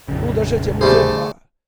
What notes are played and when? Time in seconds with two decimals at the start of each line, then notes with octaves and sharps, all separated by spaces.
0.08 A#1 F2 C#3
0.81 D3 G3 A3 G#4 C5